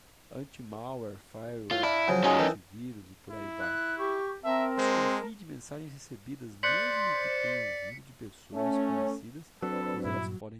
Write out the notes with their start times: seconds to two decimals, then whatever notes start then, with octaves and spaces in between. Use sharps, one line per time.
1.71 A2 F4
1.83 D4 E4 D5 F5
2.08 C#3 F3 F#3
2.24 F#3 C#4 D#4 F4 G#4
2.38 D#3 E3 A4
3.30 E4
3.61 F#6
3.98 G4 C#6
4.44 C4 A#4 E5 A5
4.78 G#3 C5
6.63 C5 D5 C6 F#6 B6 C#7 F#7
8.54 A3 C#4
9.62 F#3 C4 D4 A4 B4
10.04 G2 A#2 E4